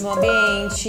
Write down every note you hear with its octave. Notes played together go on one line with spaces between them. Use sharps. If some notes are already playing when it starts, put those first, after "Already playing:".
C6
C#5
E5
F6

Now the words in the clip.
No ambiente.